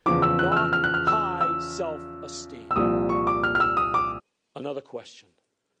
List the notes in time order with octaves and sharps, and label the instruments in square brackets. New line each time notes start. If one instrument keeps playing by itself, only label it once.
[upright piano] E2 C#3 F3 D6
E6
F#6
E6
F6
F6
F#6
F6
E6
E6
E6
C2 A#2 F3 D#6
C#6
D6
F6
F6
E6
D#6
D6